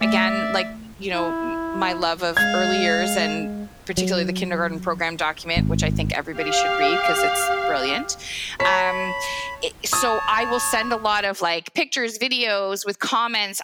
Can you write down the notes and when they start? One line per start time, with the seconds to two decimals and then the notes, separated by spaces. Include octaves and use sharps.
0.01 A3 D5 E5
1.12 E4
2.37 G#3 F5 G#6
3.97 F#3
5.57 G#1
6.35 G4 F5
8.60 C#5 A5 B5 B6
9.93 C#5 A5 D#6